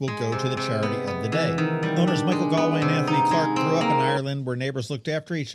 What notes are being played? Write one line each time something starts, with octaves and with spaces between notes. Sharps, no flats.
G#3
C3
C3
B3
B3
E3
D#3
G3
D4
G#3
B3
C3
D#4
G#3
C4
A#3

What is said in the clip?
will go to the charity of the day. Owners Michael Galway and Anthony Clark grew up in Ireland where neighbors looked after each